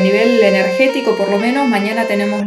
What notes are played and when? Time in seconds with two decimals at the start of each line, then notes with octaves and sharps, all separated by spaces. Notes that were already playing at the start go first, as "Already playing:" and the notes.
Already playing: C5
0.89 A#4
1.40 A4
1.91 C5